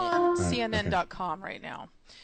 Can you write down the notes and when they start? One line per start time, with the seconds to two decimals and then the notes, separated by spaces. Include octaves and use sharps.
0.12 F4